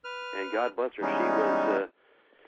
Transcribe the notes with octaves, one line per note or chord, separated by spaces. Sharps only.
B4 F6
E3 G3 G#3 B3 C#4 D#4